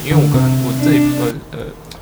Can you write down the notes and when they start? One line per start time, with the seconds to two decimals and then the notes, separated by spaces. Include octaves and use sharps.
0.11 D3
0.34 C3
0.78 D4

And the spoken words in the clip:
因为我跟我这呃呃